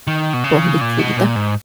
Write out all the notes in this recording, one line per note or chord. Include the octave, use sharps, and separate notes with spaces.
D#3
B2
C#3
A#2
B2
A#2
G#2